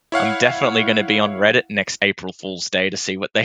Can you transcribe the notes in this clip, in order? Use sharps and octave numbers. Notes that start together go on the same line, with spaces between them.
E4 C#5 F5 F#5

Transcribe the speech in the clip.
I'm definitely going to be on Reddit next April Fool's Day to see what they